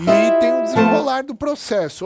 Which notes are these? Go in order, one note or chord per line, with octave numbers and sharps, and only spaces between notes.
E4 F4 G4 C5 D#5 E5
F3 A3 A4 C5 A5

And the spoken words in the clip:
E tem um desenrolar do processo.